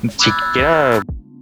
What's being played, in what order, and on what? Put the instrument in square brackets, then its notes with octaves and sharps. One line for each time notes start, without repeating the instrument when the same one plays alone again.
[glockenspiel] B5 D6 E6 F#6 G#6 A6